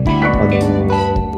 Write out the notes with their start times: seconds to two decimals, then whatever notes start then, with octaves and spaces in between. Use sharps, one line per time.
0.22 G#2 B3 D#4 D5 C#6 F#6 B6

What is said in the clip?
のー